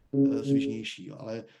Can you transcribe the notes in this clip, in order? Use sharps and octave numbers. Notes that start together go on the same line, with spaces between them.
C#3
C#3